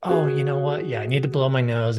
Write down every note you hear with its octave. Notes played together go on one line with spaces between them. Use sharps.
F#4 G#4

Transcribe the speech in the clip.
oh you know what? Yeah i need to blow my nose.